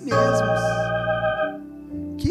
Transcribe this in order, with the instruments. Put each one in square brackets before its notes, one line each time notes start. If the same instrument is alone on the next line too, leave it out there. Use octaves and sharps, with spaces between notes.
[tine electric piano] A#1 [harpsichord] G#4 A4 C#5 [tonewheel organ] D#5 G5